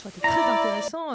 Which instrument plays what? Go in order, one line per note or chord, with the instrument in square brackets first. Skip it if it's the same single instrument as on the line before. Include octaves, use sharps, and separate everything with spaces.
[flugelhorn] E4 [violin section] D5 [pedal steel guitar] A#5